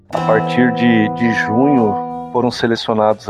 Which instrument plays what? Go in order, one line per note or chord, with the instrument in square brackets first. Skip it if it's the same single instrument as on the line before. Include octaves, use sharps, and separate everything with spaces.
[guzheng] E3 C4 [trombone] B3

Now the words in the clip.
A partir de, de junho, foram selecionados